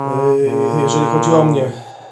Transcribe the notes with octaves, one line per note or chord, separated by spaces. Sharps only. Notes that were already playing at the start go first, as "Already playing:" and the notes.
Already playing: C#3
A#2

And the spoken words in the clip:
Yy, Jeżeli chodzi o mnie,